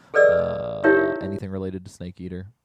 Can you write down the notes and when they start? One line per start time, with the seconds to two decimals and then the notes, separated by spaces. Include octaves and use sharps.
0.14 G#4 A4 B4 D5 D#5 E6
0.83 D#4 E4 G4 A#4 C#5 E5